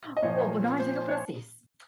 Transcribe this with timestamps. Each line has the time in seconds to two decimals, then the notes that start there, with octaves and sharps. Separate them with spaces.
0.17 D#5
0.22 A#2 F3 C#5
0.79 C5
1.09 C#5